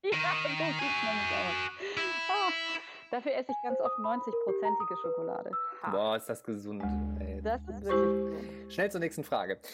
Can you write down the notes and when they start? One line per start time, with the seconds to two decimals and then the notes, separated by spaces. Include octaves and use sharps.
0.13 D#3
0.79 F#4 G#5
1.97 E4
3.49 G#5
3.70 C5
3.85 D#6
4.04 B5
4.33 A#4
4.48 G4
4.65 A#5
4.80 D#6
5.04 B4
5.53 E6
6.80 D2 G#3
7.89 G#3 E4 G4 C5 C#6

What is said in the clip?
ja, so sieht es nämlich aus. Ah, dafür esse ich ganz oft 90-prozentige Schokolade. Ha. Boah, ist das gesund. Ey, das, das ist wirklich gesund. Schnell zur nächsten Frage.